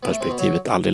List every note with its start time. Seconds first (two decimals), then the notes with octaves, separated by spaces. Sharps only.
0.03 B3
0.12 A3
0.21 C4
0.30 B2
0.39 F#3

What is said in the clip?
perspektivet, aldrig